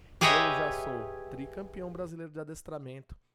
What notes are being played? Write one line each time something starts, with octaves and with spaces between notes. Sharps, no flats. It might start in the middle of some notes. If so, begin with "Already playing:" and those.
G4 G#4 B4 C#5 D#5 E5